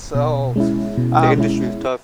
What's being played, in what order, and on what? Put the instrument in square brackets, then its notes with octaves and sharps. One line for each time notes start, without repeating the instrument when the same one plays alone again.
[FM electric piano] B2
G#3 C#4 E4
B2
G#3 C#4 E4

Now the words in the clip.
So. The um, industry is tough.